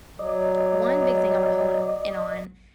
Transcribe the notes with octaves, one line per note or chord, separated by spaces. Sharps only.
F#3 D5 D#5